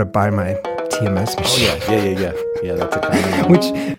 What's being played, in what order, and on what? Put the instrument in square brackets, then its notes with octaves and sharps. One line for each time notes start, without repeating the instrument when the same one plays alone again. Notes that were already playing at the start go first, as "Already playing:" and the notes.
Already playing: [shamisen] E3
[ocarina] D5
C#5
C5
C#5
[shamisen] F3 [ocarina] B4
[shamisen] E3
D#3
E3
F3
F#3
G3
[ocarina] B4
C5
B4
C5
[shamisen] F#3 [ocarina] B4
[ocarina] A#4
[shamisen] E3
D#3
D#3
[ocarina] G#4
[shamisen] E3 [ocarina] G4
[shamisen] F3 [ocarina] C#4
[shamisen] F#3 [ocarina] D4
[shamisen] G#3 [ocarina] C#4
[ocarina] C4
C#4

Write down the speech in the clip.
to buy my TMS machine?" Oh yeah, yeah, yeah, yeah, yeah. That's a common one. Which